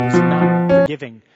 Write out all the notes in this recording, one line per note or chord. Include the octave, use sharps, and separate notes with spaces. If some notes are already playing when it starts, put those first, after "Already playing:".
Already playing: B2
F3
F3
C#4